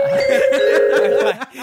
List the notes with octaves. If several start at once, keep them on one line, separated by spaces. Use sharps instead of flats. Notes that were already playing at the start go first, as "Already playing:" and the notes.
Already playing: C#5
C5
G#4
A#4